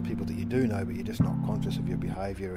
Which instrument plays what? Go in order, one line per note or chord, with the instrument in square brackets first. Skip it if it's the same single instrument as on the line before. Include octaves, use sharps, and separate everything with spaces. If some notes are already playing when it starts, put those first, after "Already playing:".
Already playing: [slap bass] G2 F3 A#3
C3 E3 A3 C4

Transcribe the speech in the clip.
people that you do know, but you're just not conscious of your behaviour